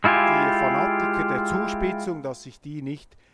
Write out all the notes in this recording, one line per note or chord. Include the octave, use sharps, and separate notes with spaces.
G#3 E4 F4 G4 G#5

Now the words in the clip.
die Fanatiker der Zuspitzung, dass sich die nicht